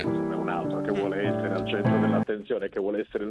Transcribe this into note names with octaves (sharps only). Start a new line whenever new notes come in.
E3 G3 A#3 E4
D3 G3 D4
A2 G3 D4
A2 E3 A3 C4